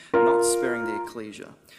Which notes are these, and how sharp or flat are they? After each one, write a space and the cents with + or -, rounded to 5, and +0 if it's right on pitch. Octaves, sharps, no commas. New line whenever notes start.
F4 +0 A#4 +0